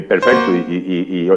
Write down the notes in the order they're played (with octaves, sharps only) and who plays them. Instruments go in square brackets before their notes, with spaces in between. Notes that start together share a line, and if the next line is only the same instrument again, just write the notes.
[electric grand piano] C5
F#4
A#3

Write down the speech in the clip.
perfecto, y, y,